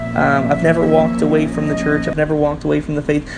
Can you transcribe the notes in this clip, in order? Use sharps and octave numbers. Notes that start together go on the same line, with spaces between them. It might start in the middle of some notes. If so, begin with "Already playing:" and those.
Already playing: A#2 F3 A#3 C#4 E5
E5
E5
D#5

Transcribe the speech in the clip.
Um, I've never walked away from the church. I've never walked away from the faith.